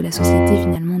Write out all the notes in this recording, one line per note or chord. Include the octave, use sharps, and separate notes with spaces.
F2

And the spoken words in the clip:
la société finalement